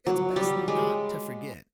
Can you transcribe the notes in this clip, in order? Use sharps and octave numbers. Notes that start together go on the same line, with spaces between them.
F#3
G3
G#3